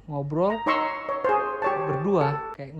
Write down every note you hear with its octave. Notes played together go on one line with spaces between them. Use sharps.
A#5
D#4 C#5 A#5 C6 C#6 E6
C#5
G#4 C5
G4 C#5 A5
A4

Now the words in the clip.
ngobrol berdua kayak